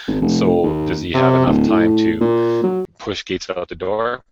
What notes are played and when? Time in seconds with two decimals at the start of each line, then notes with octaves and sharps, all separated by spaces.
0.07 G#1
0.21 F1
0.63 D#2
1.14 C3
1.47 D1
1.68 A2
2.21 A#2
2.63 F#3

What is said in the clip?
So, does he have enough time to push Gates out the door?